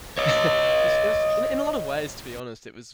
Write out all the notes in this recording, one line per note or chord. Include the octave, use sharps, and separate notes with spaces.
C#5 D#5